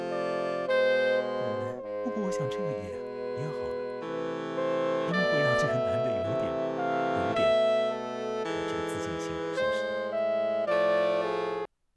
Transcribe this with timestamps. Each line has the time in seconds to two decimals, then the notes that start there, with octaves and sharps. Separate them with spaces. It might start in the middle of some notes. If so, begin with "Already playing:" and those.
Already playing: C3 F3 A3
0.12 D5
0.68 B2 G#3 C5
1.23 C5
1.79 G#2 G#3 C5
2.90 B2 G#3 B4
4.01 C3 E3 A3
4.56 C5
5.12 B2 A3 D5
5.67 E5
6.23 C3 E3 A3
6.79 F5
7.34 B2 A3 E5
7.90 A4
8.45 G#2 E3 G#3
9.01 B4
9.56 A2 G#3 C5
10.12 E5
10.67 A2 F3 A3 D5
11.23 G#4